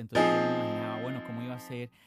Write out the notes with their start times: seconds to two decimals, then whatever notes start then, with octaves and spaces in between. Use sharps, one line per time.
0.15 F3 C4 D#4 G#4